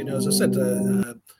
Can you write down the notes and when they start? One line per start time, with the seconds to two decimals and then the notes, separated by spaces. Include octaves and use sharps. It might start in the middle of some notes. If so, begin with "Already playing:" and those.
Already playing: B2 B3 D#4
0.09 G3
0.27 B3
0.44 B2
0.61 D#4
0.79 G3